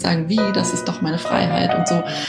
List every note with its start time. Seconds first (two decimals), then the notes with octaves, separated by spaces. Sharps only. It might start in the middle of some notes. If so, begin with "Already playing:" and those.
Already playing: F1 F2 F3
0.38 B4 D#5
0.56 A#1 A#2 F#3
1.25 D#5
1.31 A#1 G#2 F#3 D5 F5
1.50 D5 F5
1.69 D#5 F#5
1.80 F5
1.88 D#5 F#5
2.07 D3